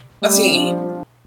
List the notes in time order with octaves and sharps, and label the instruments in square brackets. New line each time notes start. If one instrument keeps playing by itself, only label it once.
[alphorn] G3 [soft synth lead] A3
[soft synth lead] C4
[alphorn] F3 [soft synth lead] D4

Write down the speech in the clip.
assim,